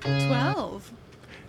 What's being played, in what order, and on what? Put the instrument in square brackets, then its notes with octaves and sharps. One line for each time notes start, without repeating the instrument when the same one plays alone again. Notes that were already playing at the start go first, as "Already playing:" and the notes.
[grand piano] C#3 [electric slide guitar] G#4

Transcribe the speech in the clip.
Twelve.